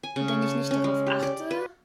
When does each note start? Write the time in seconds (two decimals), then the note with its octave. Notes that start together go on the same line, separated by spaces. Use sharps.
0.03 G#5
0.16 C#3
0.28 C#6
0.42 A5
0.71 C#4
0.84 G#3
1.06 G4
1.23 D5
1.51 B4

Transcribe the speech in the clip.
wenn ich nicht darauf achte,